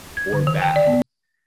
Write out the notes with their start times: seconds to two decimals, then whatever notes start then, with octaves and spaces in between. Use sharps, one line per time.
0.17 G#6
0.33 D3
0.47 D#3
0.62 G5
0.76 D5
0.87 B3